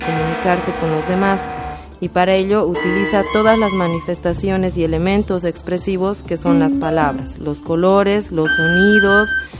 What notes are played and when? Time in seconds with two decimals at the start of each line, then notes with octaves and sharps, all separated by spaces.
0.02 D#3 B3
2.74 D#3 B5
3.25 C6 C#6
4.28 C#2 A2
6.46 C#4
6.83 E5
7.02 C4
8.45 G6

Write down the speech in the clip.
comunicarse con los demás y para ello utiliza todas las manifestaciones y elementos expresivos que son las palabras, los colores, los sonidos,